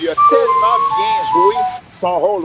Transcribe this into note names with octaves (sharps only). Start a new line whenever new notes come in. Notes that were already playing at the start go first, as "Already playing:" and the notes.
D6
A#4
C6
C#6
A5
B5
F#5